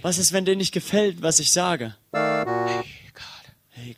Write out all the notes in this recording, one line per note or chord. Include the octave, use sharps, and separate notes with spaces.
D#3 A3 D5 F5 E6
A#2 F#4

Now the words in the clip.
Was ist, wenn dir nicht gefällt, was ich sage?